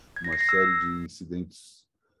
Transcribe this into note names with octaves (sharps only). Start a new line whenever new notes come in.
G#6
A#6
C7
A#6
E6